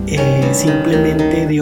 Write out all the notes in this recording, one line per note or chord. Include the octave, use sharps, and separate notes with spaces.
D#3 C#4
G2
D#3
D#3
D#3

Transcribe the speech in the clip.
eh, simplemente de